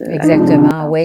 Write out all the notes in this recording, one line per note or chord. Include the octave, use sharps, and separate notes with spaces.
D#4
C3 F3 G#3 D4
D4